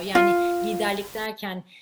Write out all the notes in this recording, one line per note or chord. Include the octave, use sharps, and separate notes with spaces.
F4